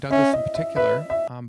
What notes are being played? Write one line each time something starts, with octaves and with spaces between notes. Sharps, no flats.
C#4 E5
D#5
E5
B4 E5
E5